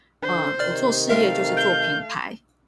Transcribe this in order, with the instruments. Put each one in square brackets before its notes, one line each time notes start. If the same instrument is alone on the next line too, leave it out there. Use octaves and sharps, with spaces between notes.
[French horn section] D3 [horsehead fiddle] C5
[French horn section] C3 D#3 [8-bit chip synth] D5 F6
[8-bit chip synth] G#3 A#4 E5 [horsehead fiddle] A3 F5
[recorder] G6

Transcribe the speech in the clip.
呃，我做事业就是做品牌。